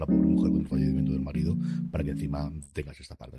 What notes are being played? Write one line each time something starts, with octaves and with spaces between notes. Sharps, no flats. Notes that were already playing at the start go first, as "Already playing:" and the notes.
F#3 A3 C4 D#4
D3 G3 C4
D3 F3 A#3
D#3 G#3 C#4